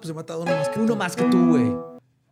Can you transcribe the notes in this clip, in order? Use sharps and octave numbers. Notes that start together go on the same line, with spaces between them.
A4 C#5 G#5
E3 B3